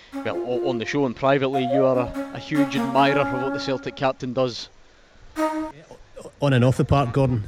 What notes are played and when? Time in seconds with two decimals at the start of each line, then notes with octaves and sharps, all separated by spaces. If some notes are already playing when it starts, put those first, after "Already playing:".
0.12 C#4
0.33 F4
0.52 F4
1.53 F5
1.69 C#5
1.74 D#5
1.94 C#4
2.14 C#4
2.55 C#4
2.75 A#3
2.95 C#4
5.36 D#4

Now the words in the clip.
well, on the show and privately, you are a, a huge admirer of what the Celtic captain does. On and off the park, Gordon.